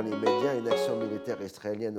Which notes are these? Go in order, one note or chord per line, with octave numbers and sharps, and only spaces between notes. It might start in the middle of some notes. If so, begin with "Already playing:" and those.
Already playing: F#3
C#4
F#4 B4
C#4
F#3 G#4 C#5
C#4
C#4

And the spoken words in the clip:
les médias une action militaire israélienne